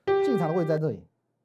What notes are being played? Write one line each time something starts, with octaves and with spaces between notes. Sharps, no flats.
G4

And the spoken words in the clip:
进场的位置在这里，